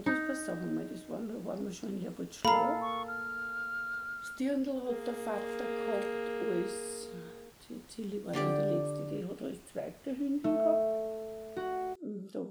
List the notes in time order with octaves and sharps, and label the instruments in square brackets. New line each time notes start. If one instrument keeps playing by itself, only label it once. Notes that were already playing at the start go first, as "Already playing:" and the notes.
[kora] D#4
[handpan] A#3 A4 F5 [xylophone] A#5 B5
[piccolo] C#6
F6
[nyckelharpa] A#3 G#4
[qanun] D3 D4 G4 D5
[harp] A3
F#4